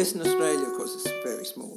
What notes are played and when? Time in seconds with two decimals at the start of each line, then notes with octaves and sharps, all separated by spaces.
0.25 F#4
1.05 D5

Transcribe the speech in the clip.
Western Australia, of course, it's very small.